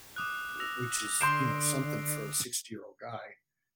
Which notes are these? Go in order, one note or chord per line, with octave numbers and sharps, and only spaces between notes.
D6 D#6 F#6
E6 A#6 F7
D3 C6 G6 C7 D7 E7